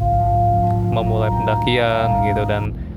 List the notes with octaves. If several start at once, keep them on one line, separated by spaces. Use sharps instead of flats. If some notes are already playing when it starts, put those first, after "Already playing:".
Already playing: F4
F3
F3
D#4 A#5
G5 A#5
D#4
D#4 F5 A5 A#5
D#4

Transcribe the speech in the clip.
memulai pendakian gitu dan